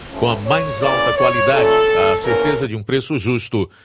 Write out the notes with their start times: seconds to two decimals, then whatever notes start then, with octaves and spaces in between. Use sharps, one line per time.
0.10 G2 F3 A3 C#4
0.45 C#5
0.81 E2 C#3 E3 A#3 C#4 D5
1.16 C#5
1.52 A#2 A3 C#4 A4
2.23 E2 E3 A#3 C#4 A#4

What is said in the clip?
com a mais alta qualidade, a certeza de um preço justo